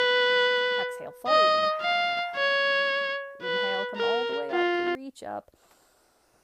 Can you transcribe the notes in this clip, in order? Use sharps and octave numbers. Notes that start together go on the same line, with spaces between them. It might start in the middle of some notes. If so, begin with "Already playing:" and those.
Already playing: B4
D#5
F5
C#5
B4
A#4
F4